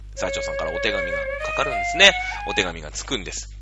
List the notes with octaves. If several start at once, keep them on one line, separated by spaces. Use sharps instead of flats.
C#5
D#5
F5
F#5
A#5
G#5